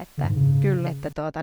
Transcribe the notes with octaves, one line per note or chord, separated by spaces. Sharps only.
D3
G2
G#2
C#3